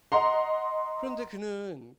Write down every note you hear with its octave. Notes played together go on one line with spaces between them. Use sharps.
D#5 F#5 A#5 C6